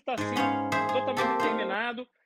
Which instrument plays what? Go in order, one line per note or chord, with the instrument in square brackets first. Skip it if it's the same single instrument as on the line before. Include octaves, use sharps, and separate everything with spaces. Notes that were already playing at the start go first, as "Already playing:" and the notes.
[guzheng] G#2 G#3
B3 C#4 C5 C#5 F5
G#4 C5 E5
G#4
A#3 C4 G4 A4
D#4 F4 C5